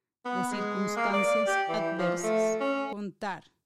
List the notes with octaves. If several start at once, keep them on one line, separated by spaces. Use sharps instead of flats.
B3
G#3
A#3
D5
G4
E3
F3
A3
C#4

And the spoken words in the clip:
de circunstancias adversas. Contar